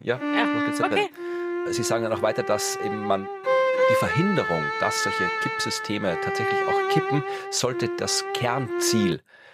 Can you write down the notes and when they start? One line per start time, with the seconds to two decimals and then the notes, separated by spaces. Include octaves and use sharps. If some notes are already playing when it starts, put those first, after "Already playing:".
0.19 D4
1.16 F4
2.14 G4
3.45 C5
3.78 C5
4.11 A4
6.07 G4
7.70 F4
8.03 G4
8.68 F4